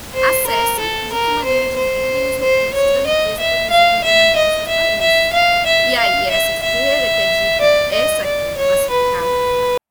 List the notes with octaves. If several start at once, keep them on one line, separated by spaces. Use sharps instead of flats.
C5
A#4
A4
A#4
C5
C5
C5
C#5
D#5
E5
F5
E5
D#5
E5
E5
F5
E5
F5
E5
E5
D5
D#5
D5
C#5
B4
B4